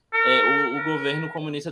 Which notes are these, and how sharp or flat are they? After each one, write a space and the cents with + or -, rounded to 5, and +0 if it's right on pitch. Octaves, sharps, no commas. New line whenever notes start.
A#4 -40
A#4 +40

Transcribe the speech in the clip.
é, o, o, governo comunista